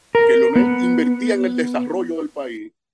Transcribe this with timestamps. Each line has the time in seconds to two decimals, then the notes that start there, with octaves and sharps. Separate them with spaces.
0.15 A#4
0.56 B3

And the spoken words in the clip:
que Leonel invertía en el desarrollo del país,